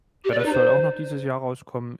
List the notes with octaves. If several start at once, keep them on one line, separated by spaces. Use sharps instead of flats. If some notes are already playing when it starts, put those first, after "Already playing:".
G4
D5
B4
D#4
C5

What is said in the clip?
ja, das soll auch noch dieses Jahr rauskommen.